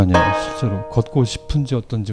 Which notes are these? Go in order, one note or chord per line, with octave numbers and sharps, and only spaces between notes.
D#3 D#4 D#5 G#5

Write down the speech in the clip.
아니에요. 실제로 걷고 싶은지 어떤지